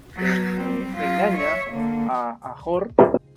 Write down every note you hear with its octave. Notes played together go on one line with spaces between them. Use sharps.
F#3
G3 C4
F#3 F4
C#5 E5
D3 A#3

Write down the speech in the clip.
eh, engaña a, a Thor